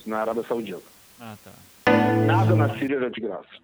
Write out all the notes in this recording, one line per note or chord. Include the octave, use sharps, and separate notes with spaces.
A2 B3 D4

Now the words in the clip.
Na Arábia Saudita. Ah, tá. Certo. Nada na Síria era de graça.